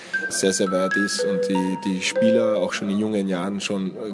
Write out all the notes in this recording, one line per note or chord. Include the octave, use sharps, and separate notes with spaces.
G6
E6
G#6
B4
A#5
C5